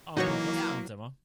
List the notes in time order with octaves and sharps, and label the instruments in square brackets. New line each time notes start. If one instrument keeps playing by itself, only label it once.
[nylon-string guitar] E3 [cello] F#3 [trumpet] A#3 [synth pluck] D#4 F#4 C#5